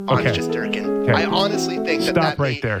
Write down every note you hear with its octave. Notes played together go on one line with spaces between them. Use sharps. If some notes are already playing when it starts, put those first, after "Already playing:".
Already playing: G3
E3 G#4
B3 G#4
A4
G#3
C#4 G#4
G#3
G4
E3
C4 F#4
A3
E4
F#3